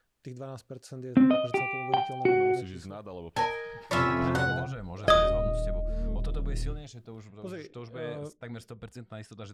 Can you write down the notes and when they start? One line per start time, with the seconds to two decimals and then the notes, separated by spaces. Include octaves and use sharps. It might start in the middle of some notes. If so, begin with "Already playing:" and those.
1.17 C4
1.31 D#5
1.54 G4
1.94 G5
2.25 F#4
3.36 A4 A#4 D#5 G#5
3.91 F2 C3 C#4 F4 C#5 E5 B5
4.35 F#5
5.08 D#1 D#5 D#6 G#6